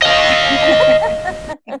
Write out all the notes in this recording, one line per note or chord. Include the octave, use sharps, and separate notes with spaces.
D#5 F5